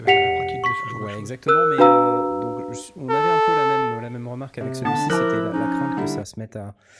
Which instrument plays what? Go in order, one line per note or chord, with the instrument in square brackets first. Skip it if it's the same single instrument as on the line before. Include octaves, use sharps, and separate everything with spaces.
[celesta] G4 F#5 B6 C#7 F7
C#6 B6
A#4 E6 F#6
D4 F#4 B4 F5 A#5 E6
[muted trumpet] A4
[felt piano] C3
[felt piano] D3 [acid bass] B3 [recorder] D4 [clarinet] A5
[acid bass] F3 [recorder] E4 [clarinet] A#4 [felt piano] D6 F#6
[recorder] C#4 [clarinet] D#4
[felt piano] D3 G3 E4